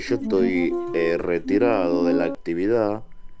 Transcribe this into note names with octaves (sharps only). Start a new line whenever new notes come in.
C#4
A3
A#3
C4
F4
C4
C#4
C#4
C4
C#4